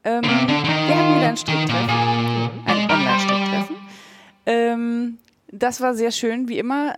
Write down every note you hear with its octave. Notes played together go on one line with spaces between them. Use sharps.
D3
C3 A#3
D3 D4
D3
D#3 D#4
F4
D#3
A#2
A#2 G#4
G#3 D5
G3 A#4
C5
D5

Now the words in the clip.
Ähm, wir hatten wieder ein Stricktreffen, Mhm. ein Online-Stricktreffen. Ähm, das war sehr schön, wie immer.